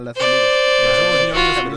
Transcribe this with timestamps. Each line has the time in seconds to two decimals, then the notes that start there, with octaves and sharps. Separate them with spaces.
0.16 C5 D5
1.34 F4 F#4